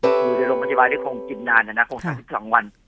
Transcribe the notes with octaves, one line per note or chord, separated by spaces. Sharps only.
C4 G4 A4 B4 C#5 E5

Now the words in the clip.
อยู่ในโรงพยาบาลที่คงกินนานนะนะคงค่ะ 32 วัน